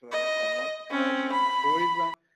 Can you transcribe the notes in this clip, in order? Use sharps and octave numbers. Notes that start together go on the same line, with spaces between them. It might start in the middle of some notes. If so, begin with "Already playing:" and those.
D#5
C4 C#4
B5